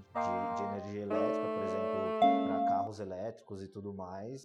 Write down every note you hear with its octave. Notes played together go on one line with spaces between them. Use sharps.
A#3 D#5 G5 C6
A3 D#4 C#5 D5
G#3 A#3 C#4 F5